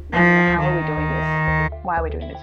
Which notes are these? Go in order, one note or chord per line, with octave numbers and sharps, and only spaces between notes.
F3
D#3